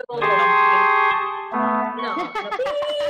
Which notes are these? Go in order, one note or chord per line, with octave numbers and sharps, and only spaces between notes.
G4 G#4 A5 C6 C#6 D#6
A3 B3
C#6